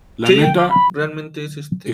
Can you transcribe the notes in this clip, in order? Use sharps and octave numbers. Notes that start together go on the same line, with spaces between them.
F7
G5
D6
B5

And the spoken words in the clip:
La Sí, neta, realmente es este.